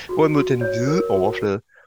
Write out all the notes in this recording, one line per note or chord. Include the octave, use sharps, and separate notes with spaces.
F#4
F#4
C#5
A#4
F#4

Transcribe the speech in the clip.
Hvorimod den hvide overflade,